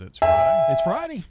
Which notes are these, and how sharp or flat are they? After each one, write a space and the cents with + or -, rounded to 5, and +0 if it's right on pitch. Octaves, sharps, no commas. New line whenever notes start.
E5 +0 G#5 -35